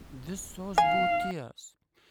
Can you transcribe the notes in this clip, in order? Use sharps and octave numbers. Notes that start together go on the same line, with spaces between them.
F5 G#5